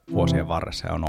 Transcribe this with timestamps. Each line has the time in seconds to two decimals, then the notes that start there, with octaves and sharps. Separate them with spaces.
0.10 E2 C3 E3